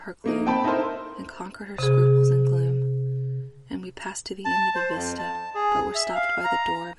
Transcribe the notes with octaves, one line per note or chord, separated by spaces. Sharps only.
A3 A#3 D#4
C4 G5 A5 B5
D#4 E4 A4 A#4 C5
C3 G#4
A5
C5
F2
A5
G#4
E5
F5
A#5